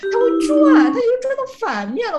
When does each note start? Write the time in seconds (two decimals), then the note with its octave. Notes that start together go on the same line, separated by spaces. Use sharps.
0.03 G4
0.21 E4
0.40 D#4
0.57 D#4
0.76 C#4